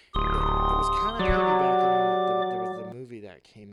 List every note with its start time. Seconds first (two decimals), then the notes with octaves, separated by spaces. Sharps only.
0.15 D1 G4 C6 D#6
1.19 F#3 G4 D5 D6